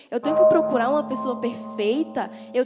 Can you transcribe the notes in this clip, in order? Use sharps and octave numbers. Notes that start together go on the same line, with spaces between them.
A2 D#3 G#3
C6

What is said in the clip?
eu tenho que procurar uma pessoa perfeita, eu